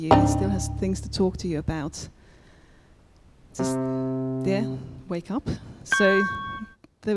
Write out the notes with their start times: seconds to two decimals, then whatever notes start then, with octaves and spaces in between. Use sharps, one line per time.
0.11 C#2 G#2 C4 D4 D#4
3.59 C3
5.92 C#6 G6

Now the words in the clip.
you. He still has things to talk to you about. Just there, wake up. So there